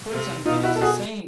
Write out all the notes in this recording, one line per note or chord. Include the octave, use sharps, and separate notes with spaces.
C3
B2 D#4 F4
E4 F#4
A4
F#4 G#4